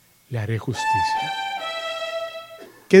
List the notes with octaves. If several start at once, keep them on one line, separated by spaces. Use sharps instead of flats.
A5
G5
E5